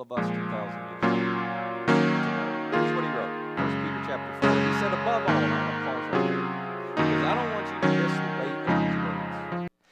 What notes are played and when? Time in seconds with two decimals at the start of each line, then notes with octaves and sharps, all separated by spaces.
0.17 A#2 F3 G#3
1.02 A#2 F#3 A#3 C#4 F4
1.88 D#3 F#3 A#3 C#4
2.72 D#3 A#3 F4 G#4
3.57 F#2 C#3 G#3
4.42 F#2 C#3 G#3 C#4
5.28 G#2 D#3 A#3
6.13 C3 F#3 C#4 F4 G#4
6.97 F#2 D#3 F#3 A#3 D#4
7.82 D#3 F#3 C#4
8.67 F2 C#3 F3 G#3 D#4
9.52 F3